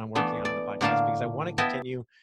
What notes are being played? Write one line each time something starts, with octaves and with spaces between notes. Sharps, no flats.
E3 A3 B3 D4
D5
A2 D3 A#3 D5 F5 A5
B3 E4 D#5 E5 G5 A5